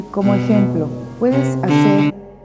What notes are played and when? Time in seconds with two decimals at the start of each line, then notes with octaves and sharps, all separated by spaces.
0.22 B2
1.32 C3
1.68 D3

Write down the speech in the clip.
Como ejemplo, puedes hacer